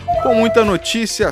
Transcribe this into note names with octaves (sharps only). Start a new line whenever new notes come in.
F5
E5
E6
E5